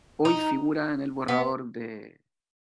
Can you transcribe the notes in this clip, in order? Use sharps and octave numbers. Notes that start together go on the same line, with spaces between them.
D#4
B3